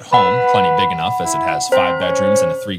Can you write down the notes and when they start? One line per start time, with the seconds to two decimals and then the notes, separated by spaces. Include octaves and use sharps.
0.13 B4 F#5 B5
1.24 E4
1.72 C4 C5
2.01 C#4